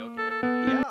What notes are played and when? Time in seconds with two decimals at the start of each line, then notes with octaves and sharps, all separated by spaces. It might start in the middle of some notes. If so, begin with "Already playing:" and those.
Already playing: A#3
0.18 A4
0.30 A4
0.43 B3 A4
0.67 C4